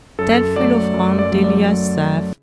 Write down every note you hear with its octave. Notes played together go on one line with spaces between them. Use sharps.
F#2 A4
F#3 A3 D5
F#2
D5
F#3 A3
D5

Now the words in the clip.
telle fut l'offrande d'Eliasaph,